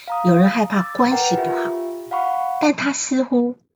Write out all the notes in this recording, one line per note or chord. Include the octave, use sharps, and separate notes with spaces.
F5 A#5 D#6
D6 E6 A6
A#4 B4 F#5 G5 A#5
F4 G4 E5
F5 F#5 B5 C#6